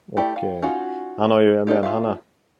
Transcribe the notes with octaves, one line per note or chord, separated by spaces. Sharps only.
A3 E4 G4 D5
F5
C#4 D#4 F4 F#4
A#3 D4 D#4 G4
F4 E5 F5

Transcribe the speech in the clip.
Och eh, han har ju, jag menar, han har,